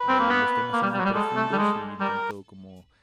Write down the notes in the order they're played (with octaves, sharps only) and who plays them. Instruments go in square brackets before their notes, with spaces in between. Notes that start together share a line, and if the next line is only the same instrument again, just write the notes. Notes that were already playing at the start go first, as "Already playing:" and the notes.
Already playing: [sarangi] B4
[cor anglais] C4
A#3
B3
A#3
G3
G3
F#3
G3
[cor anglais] G#3 [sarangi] A4
[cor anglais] A3
G3
G#3
[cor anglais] G3 [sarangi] A#4